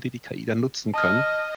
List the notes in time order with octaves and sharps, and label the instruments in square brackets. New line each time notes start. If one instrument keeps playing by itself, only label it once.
[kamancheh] D#5 [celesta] A5 D#6 F6